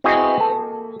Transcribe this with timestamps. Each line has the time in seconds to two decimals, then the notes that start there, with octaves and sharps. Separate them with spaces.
0.04 C4 E4 F#4 G#4 D#5
0.40 A4